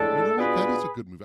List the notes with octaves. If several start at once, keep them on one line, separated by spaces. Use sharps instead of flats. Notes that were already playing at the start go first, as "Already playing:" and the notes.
Already playing: A2 G#3 D4 A4
B2 B3 D4 F4 G#4 B4